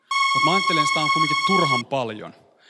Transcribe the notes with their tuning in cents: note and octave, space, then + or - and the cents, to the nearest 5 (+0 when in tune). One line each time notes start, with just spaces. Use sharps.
C#6 -20